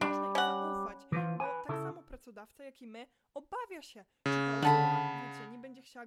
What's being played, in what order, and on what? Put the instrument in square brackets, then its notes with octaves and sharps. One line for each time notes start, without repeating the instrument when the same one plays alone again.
[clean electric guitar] G3 [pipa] D4
[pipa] C#4 F#5
[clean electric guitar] E3 F3 F4
B4 G#5
C#3 E4 A4
[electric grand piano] C#3
[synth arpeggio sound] D3 [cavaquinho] F#5 A5 B5